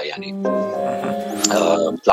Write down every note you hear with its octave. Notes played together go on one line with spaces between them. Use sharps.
G3
C5 D#5
G3
C#5 F5
G#3 C#5 F5
D#4 G4
G#3
F4 G#4